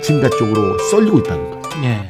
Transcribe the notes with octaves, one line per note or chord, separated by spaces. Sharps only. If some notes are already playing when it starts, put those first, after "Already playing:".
Already playing: D3
E5
C5
D3 D5
C5
G3 C5
C3
D5
E3 C5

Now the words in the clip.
증가 쪽으로 쏠리고 있다는 것. 예.